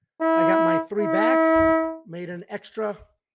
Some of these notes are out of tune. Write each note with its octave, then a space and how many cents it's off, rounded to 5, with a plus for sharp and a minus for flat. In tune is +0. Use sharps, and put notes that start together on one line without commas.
E4 -25
E4 -35